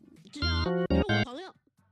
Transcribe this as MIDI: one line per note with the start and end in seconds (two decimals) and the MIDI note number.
0.42 0.64 40
0.42 0.64 84
0.42 0.64 89
0.66 0.85 53
0.66 0.85 66
0.90 1.02 39
0.90 1.02 53
0.90 1.02 55
0.90 1.02 61
0.90 1.02 82
1.09 1.23 45
1.09 1.23 56
1.09 1.23 77
1.09 1.23 78
1.09 1.23 91